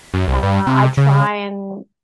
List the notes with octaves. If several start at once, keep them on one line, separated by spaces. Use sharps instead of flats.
F#2
C2
G2
C3
C#3